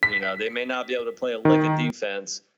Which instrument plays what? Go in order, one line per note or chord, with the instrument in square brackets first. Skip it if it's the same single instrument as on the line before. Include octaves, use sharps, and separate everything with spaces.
[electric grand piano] B6
D#3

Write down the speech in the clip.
You know they may not be able to play a lick of defense,